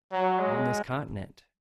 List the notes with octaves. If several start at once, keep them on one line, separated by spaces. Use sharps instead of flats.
F#3
G#3